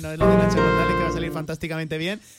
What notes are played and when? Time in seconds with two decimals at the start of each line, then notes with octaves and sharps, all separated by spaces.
0.21 A#1 E3 F#3 G#3 G4 D#5
0.57 D3 F4 A#4 C5